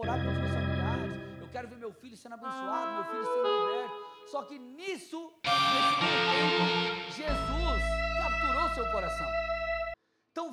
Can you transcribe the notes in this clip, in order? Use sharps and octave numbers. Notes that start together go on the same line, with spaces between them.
F2 C3 G3 E4 D#5 G#6
C4
E4
A4
B4
G#4
C#3 F5 G5 D6
F3 A4 A#4 F#5
A1 E5